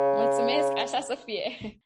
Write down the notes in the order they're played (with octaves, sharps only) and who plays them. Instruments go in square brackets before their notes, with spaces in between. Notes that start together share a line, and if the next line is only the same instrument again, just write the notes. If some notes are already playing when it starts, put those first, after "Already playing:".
Already playing: [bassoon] C#3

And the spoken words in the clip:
Mulțumesc, așa să fie!